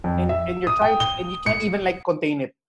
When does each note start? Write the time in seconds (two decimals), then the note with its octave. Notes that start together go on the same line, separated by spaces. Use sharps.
0.04 F2
0.29 E5
0.67 D#6
0.82 G5
1.00 G7
1.46 C#7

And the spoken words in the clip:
and and you're trying and you can't even like contain it,